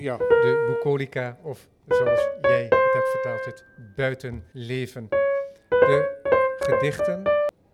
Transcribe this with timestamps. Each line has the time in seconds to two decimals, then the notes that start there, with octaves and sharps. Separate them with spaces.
0.20 B4
0.30 A#4
1.91 B4
2.06 D5
2.18 C#5
2.44 C#5
2.72 C5
5.12 C#5
5.72 B4
5.82 C5
5.92 C#5
6.25 C#5
6.32 C5
6.61 C#5
6.72 C5
6.99 D5
7.26 D5